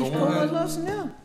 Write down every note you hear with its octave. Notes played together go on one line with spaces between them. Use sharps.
D#3 A#3 D#4 D5